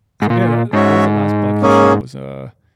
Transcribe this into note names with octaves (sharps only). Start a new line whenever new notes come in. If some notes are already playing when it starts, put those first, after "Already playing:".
G#2
A#2
G#2 C#4 F#4 C#5 E5
A#3 C#4 G#4